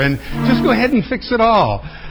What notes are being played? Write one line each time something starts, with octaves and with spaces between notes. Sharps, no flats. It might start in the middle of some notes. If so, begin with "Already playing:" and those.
D3 A#3 E4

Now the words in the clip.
And just go ahead and fix it all.